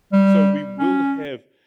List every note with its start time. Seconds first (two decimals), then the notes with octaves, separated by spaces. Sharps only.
0.13 G3
0.78 C#4